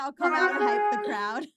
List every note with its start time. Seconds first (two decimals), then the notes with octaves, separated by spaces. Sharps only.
0.19 F4
0.29 D#4
0.38 F#4
0.48 C#5
0.58 G#4